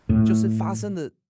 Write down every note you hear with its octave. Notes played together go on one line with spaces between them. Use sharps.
A2